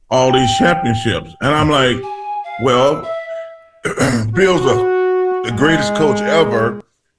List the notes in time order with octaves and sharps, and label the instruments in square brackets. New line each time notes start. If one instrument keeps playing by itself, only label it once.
[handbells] G5
[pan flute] G4
G#5
F5
E6
E5
[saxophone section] F#4
G#3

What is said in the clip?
all these championships. And I'm like, well, Bill's a, the greatest coach ever.